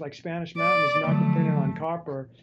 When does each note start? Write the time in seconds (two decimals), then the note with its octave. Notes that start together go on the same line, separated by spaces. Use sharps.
0.57 D5
1.07 D3 F3 F#3 A3